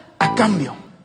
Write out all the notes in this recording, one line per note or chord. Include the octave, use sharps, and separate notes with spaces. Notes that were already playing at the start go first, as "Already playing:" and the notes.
A1 G4 B5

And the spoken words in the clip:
a cambio.